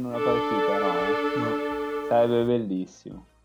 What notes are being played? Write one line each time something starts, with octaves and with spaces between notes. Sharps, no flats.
D4 A4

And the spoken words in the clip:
in una partita, no? Eh? No. Sarebbe bellissimo.